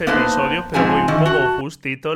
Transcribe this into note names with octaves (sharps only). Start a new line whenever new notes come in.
A#3 B3 D#4 B4 C5 A5
G#2 F3 C4 G#4 G#5 A5
D#3 E3
F#4 A5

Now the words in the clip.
episodios, pero voy un poco justito,